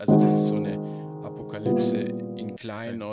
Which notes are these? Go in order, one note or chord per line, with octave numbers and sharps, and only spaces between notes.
D#3 G#3 C4 D#4 F#4
A#2 G3 B3 E4